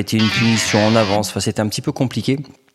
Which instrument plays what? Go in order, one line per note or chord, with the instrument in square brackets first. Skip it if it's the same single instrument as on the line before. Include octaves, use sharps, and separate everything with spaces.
[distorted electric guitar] F#3
G3
C3
F#2
F#2